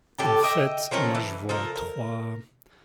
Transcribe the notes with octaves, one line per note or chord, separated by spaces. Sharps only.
A2 G4 A4
D#5 E5 G5
F3 A3 C#4 A#4
E3
F3 A4 A#4
A#4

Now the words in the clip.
En fait, moi, je vois trois,